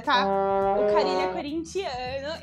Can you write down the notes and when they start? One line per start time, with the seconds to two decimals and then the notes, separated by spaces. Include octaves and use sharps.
0.15 G3
0.73 G#3
1.03 F#3